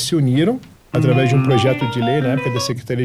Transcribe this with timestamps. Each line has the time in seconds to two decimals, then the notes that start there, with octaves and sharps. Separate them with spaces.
0.94 D#3
1.12 F4
1.34 C3
1.51 G4
1.66 D4
1.81 A#4
2.02 F5
2.22 C4
2.37 B4
2.56 C#5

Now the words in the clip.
se uniram através de um projeto de lei na época da Secretaria